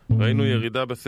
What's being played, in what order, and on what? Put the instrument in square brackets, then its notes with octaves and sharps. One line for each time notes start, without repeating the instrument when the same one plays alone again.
[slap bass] A2 A3 C4